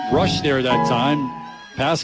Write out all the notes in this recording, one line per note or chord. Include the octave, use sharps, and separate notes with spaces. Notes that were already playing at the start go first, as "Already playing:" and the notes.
Already playing: F#5 A#5
G#1 F#2 C#3 E3
C#3 E3 A#3 C#4 G#5 B5